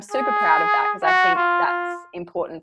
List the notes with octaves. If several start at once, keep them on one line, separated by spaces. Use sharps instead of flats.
G#4
F#4
F4
F4